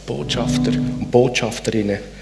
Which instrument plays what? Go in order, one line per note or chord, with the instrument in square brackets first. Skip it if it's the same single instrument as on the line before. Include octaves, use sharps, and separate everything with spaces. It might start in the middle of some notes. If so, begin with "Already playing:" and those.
[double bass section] A#1 B2 D3 G#3 B3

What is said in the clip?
Botschafter und Botschafterinnen